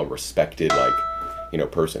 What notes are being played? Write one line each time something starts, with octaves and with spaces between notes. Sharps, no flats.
E5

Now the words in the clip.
a respected like, you know, person?